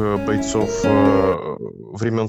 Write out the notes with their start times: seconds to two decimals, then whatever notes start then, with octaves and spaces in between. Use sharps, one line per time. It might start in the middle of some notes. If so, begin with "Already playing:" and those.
0.16 C#4
0.38 E4
0.61 A#4
0.84 C#4
1.05 A#4